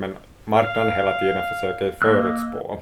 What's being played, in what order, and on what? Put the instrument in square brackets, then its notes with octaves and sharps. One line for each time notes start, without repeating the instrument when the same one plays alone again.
[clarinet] F5
[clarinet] A#3 [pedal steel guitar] D#5 E6 F#6